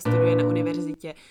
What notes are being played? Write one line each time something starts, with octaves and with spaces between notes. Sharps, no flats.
A#2 D4 B4